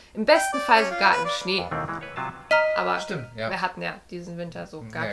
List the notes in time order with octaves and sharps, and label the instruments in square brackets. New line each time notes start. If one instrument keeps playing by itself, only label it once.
[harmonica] G5
D5
C#4
F4
B4
D5
[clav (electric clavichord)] F2
D#2 B2 D#3 E3 A3 C4
E3 G#3
B4 C#5
C3 F#3 F4 A5
[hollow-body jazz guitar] D#5 [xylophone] A#5 F6 B6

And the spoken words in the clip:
Im besten Fall sogar im Schnee. Aber Stimmt, ja. wir hatten ja diesen Winter so gar Ja.